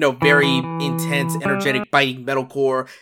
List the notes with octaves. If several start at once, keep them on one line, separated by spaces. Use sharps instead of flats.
E3
E3
E3
G3
G#3